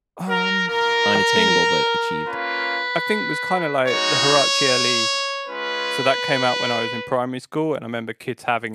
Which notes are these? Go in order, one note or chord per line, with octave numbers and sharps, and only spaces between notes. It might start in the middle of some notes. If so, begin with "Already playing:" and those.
A#4
A#3 F4 A#4
A#3 C#4 F4 B4
G#3 D#4 F#4 C#5
G#3 C#4 F4 B4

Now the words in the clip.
um, I unattainable think- but achieved. I think it was kind of like the Huarache Light. So that came out when I was in primary school, and I remember kids having